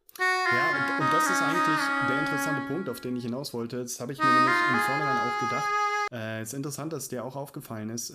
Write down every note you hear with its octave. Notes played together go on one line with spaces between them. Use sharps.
F#4
F4
C#4
D#4
C#4
D#4
C#4
D#4
F4
G#4
G#4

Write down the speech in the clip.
Ja, und das ist eigentlich der interessante Punkt, auf den ich hinaus wollte. Das habe ich mir nämlich im Vornherein auch gedacht. Äh, es ist interessant, dass der auch aufgefallen ist.